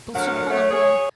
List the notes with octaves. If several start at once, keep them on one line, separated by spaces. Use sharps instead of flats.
D2 F#3 A#4 F#5
A3 C#5
G#4 C#5